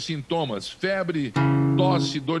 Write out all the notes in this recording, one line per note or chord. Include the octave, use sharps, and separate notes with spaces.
C#3 E3